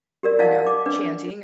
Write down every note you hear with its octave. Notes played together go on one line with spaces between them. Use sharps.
G4 A#4 D5
E4 D5 D#5 F5 F#5 A5
D6
D4 B4